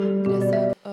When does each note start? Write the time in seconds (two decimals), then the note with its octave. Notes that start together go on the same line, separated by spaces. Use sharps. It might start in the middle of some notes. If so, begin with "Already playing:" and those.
Already playing: G3 A4
0.26 B2 G4
0.42 D5
0.53 E5